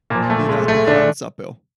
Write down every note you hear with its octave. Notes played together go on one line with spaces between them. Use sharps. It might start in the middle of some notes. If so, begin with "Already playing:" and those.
A#2 F3 A#3
A3
G#3
A3
D4